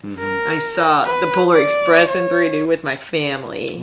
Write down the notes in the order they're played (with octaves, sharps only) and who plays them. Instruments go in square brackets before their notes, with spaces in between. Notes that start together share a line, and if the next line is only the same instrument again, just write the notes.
[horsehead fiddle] A#4
B4
D5
C#5